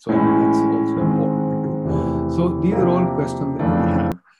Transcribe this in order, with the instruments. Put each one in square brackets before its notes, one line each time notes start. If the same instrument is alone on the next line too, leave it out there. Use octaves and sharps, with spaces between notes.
[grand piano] A2 E3 G#3 C#4 E4
G#2 D#3 G#3 C4
E2 C3 E3 A3
C3 F3 A#3 D4
F2 C#3 E3 A3 D4